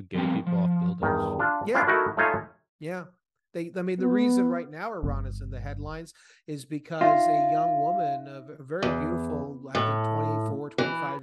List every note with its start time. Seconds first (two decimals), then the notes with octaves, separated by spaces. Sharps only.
0.15 F3 G3 B3 C4 A#4 G5
0.47 F3
1.02 E2 G2 D#3
1.39 D4 F4
1.74 C#4 D4 E4 F4
1.87 A3 D#4 E4 F#4 A#4
2.17 A3 D#4 F4 C#5 E5 G#5
4.00 B3
5.03 G1
7.01 D#4 F4 E5 A#6
8.82 E2
9.75 A2
10.78 E3